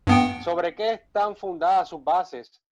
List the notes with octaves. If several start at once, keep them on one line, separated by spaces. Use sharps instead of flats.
G2 B3 G5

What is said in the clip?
¿Sobre qué están fundadas sus bases?